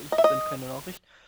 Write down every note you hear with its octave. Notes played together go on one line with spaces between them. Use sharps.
D#5
E5
D#5